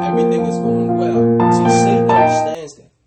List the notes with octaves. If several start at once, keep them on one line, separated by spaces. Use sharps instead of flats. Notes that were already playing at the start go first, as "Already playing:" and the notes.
Already playing: F3 G5
A#3
F3
A#2
F4
A#2
F3 A5
A#2 G5
A#3
A5
D#4 G5